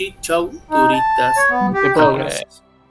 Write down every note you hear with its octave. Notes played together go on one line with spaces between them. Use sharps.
D#4
A5
C#5
B3
G4
D#4
D#3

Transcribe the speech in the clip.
Y chau, turistas te puedo creer.